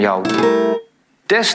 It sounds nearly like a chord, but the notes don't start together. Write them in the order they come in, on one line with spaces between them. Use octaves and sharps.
E4 A3 G3 G#4 A#4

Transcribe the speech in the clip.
jou des